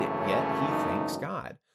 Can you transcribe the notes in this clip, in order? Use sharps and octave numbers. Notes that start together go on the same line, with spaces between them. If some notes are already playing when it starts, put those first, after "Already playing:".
Already playing: G#1 F#2 C#3 E3 A3
C#4
D#4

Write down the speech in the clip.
it, yet he thanks God.